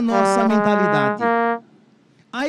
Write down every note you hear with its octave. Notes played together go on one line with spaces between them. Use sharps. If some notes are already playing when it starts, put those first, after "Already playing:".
G3
G#3
A#3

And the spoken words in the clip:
nossa mentalidade. A